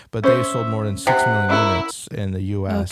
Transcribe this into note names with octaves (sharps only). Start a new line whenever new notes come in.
C#4 C5 E5
C3 F#5
C#4 E4 A#4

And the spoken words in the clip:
But they sold more than six million units in the U.S.